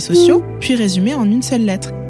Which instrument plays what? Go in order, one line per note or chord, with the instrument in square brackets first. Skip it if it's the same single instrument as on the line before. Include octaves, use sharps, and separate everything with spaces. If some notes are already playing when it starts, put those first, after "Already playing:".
[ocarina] F4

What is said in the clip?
sociaux, puis résumé en une seule lettre